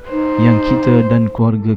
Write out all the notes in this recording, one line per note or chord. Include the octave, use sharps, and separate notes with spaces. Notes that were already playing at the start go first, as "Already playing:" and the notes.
D#4 C5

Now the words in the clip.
yang kita dan keluarga